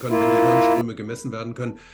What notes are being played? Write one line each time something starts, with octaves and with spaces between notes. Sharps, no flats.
A#3 E4 F4